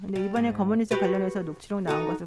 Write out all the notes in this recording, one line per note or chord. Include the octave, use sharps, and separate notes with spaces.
G3
G#2
F#4 G4 B4
D#4 F#4 A4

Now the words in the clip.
근데 이번에 검언일자 관련해서 녹취록 나온 것을